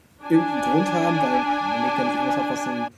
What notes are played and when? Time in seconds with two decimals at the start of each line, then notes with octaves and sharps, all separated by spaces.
0.24 D4 G#5